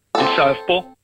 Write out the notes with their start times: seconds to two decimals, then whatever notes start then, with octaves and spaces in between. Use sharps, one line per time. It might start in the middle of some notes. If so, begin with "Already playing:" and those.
0.15 C4 A4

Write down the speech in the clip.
Ils le savent pas.